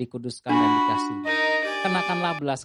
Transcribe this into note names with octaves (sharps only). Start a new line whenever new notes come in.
D4 F4 F#4 B5
D#4 A#4 D#5
G4 D5 G#5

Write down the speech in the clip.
dikuduskan dan dikasihnya. Kenakanlah belas